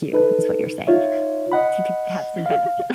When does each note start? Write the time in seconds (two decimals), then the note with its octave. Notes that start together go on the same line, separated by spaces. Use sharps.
0.13 D#4 A4 B4
0.87 D#4 F4 C#5 E5
1.52 D#5 F#5 B5
2.46 F5